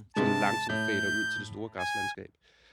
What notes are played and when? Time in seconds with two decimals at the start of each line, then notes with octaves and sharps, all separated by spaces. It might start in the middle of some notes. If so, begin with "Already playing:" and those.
0.16 G2 C3 G#3 A5
0.69 A2 G6
1.79 G#5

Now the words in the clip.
som langsomt fader ud til det store græslandskab.